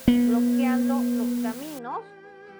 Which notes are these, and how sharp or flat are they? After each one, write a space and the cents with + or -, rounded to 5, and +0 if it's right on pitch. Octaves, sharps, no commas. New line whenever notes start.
B3 -35